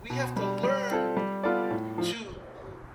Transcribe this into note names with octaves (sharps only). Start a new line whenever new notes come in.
B2
G3 D4
G3
C4 F4 A4
G3
B3 F4 A4 D5
A2
F3